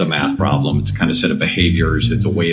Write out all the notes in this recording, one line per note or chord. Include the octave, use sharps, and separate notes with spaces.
C#4
G2
C#3
G1
B3
G#3
F2
A#1
A#2
G2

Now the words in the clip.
a math problem. It's kind of set of behaviors. It's a way